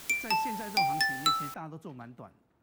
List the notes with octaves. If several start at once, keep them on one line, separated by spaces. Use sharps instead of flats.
D7
A5
G5
A6
E6